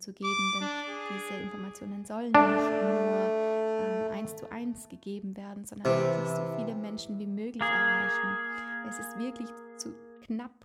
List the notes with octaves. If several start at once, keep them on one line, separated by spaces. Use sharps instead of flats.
D6
D4
G#4
A3 D4
C3 E3 C5
A#3 G#4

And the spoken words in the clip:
zu geben, denn diese Informationen sollen nicht nur ähm, eins zu eins gegeben werden, sondern wirklich so viele Menschen wie möglich erreichen. Es ist wirklich zu knapp